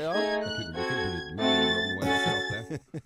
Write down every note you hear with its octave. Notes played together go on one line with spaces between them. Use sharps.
A3 D#4 G#4 G#6
F#6
C4 F#4 A4 G#6
A3 C4 F#4 A6
C#4 F#4 A4 A6